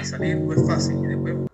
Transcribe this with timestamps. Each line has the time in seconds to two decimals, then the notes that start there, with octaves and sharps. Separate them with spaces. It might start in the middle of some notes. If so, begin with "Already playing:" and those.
Already playing: F#1
0.20 F#2 D#3
0.57 F#1